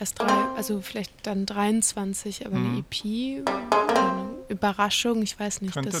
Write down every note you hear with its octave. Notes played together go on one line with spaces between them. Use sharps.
A#3
C4
G3
G#3
A#3
C4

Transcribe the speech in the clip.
erst drei, also vielleicht dann 23, aber mhm. eine EP oder eine Überraschung, ich weiß nicht. Könnte